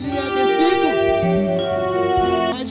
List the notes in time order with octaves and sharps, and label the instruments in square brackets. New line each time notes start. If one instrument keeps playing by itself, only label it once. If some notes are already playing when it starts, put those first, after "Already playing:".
[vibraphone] F4 [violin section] G4
[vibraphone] A#4
E5
C#5
[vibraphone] F4 [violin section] F#4
[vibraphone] A#4
E5